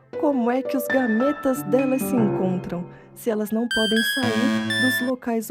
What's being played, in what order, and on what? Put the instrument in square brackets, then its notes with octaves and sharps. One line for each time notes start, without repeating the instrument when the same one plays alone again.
[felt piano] B4
D5
A6
E6
D3
D#7
G3
C#2
[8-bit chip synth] G6
G#6
A2
A6